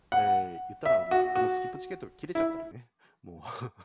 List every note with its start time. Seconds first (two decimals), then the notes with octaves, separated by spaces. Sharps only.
0.12 F#5
0.86 E5
1.11 F#4
1.36 F#4
2.35 E4